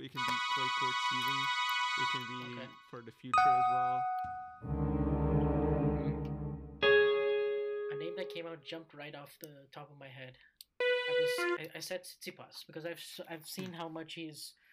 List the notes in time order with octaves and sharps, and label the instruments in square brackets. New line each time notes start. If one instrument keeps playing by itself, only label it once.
[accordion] B5 C#6 D#6 F#6
[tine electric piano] F#5 D#6
[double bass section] C#2 D3 D#3
[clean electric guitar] G#4 C#5
[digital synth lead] B4
F4